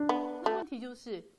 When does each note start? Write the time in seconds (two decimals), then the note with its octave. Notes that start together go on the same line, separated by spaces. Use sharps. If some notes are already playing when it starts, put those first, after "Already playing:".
Already playing: D4
0.09 B3
0.46 A3